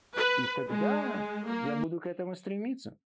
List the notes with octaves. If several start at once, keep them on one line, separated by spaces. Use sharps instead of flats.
B4
G#3
A#3